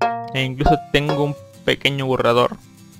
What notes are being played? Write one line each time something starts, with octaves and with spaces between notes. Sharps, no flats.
A#3
F5
C#5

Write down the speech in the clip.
E incluso tengo un pequeño borrador.